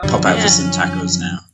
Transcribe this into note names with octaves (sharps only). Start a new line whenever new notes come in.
F#2 D3 F3 G3
C#4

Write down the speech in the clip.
Pop out yeah. for some tacos now.